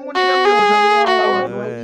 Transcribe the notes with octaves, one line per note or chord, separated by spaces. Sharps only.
F#4
G#4
F#4